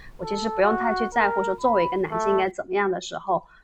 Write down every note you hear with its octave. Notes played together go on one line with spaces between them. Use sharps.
A4
F#4
A#4
B5
A3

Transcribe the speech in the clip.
我其实不用太去在乎说作为一个男性应该怎么样的时候，